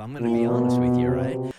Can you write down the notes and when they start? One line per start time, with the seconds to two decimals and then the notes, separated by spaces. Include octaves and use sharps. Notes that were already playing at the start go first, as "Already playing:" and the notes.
0.19 A#2
0.48 B2
1.06 C3